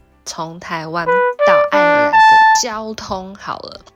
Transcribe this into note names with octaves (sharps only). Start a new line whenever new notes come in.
B4
D5
D4
A5